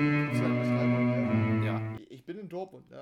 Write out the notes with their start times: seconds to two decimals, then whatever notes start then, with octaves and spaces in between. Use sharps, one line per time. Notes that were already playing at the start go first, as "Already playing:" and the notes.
Already playing: D3
0.31 B2
1.24 A2